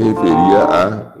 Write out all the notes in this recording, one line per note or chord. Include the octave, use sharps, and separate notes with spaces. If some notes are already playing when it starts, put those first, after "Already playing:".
Already playing: D3
F3
D#3
D#3
D3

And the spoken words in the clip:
referia a